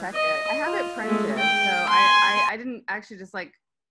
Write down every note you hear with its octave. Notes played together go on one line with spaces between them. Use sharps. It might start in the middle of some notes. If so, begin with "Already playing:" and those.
D#5
F4
G#3 A3
G5
G#5 C6